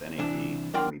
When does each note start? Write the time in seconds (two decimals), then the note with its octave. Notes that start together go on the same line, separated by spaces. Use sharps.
0.18 C2 E3 D4
0.74 F#3 D4 A#4 D5 G5 C6